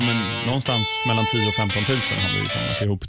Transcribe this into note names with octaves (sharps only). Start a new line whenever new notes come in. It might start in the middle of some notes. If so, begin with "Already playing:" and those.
A#2
A4
C4 C#4
B3
D5 E5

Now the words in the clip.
men någonstans mellan 10 000 och 15 000 har vi samlat ihop